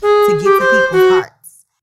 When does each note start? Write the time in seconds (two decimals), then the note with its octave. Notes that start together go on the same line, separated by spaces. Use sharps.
0.03 G#4
0.45 G4
0.60 C5
0.92 F#4